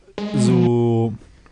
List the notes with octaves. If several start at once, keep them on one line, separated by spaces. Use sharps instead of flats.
G#3
F3